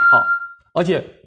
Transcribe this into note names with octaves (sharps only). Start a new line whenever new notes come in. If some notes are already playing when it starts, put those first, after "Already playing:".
Already playing: F6